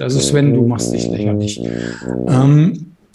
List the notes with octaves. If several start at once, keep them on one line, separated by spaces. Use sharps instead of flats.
C#2
A#2
A#1
G#2
A#1
B1